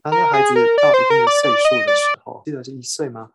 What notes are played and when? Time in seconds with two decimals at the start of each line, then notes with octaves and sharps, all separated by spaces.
0.12 A#4
0.33 G#4
0.56 A#4
0.78 D5
0.94 C5
1.10 A#4
1.27 D5
1.43 D5
1.65 D#5
1.87 D5